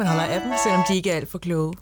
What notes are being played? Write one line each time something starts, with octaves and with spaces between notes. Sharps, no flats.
D4 F#5
E4
C#5 E5 A5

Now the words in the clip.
Man holder af dem, selvom de ikke er alt for kloge.